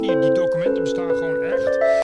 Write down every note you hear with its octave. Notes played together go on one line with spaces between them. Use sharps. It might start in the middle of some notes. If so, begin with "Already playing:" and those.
Already playing: C4 E4 A4
C5
C5
C#4 F#4 A4 B4
B4
C5
D5
E5